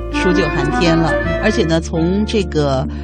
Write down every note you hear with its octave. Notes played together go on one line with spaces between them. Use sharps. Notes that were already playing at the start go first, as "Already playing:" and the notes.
D4
F4
F#4
B3
D#4
D5
E5
F4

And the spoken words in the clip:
数九寒天了，而且呢，从这个